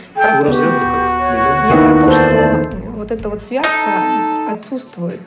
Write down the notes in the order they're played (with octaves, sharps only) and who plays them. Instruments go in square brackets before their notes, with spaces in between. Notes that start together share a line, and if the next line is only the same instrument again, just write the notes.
[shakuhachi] A4 [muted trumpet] G5
[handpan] B3 [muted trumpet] F#4 [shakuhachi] G4
[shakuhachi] C#5
[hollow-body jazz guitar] E2 D#3 E3 [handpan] A#3 D#4 B4
[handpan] A#3 A4 C5 [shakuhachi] D5
[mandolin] D#4 [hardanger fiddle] A4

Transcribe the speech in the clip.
про то, разряда, как миллион. Я про то, что вот эта вот связка отсутствует.